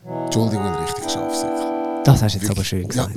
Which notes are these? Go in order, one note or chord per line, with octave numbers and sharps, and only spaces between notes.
B2 E3 F#3
G#4 F#5 A#5
B3 D4 E4 G5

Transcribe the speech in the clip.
Entschuldigung, einen richtigen Schafsäckel. Das hast du jetzt aber schön Ja, gesagt.